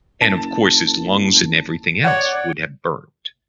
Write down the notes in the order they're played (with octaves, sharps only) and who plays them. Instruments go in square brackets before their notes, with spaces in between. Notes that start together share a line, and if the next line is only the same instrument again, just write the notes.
[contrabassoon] F#1 [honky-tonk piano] A5
[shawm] C#5 [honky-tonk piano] D5 F#5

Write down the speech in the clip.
And of course, his lungs and everything else would have burned.